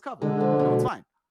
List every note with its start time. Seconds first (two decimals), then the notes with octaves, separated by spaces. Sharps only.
0.22 D3 G#3
0.40 F3
0.59 B2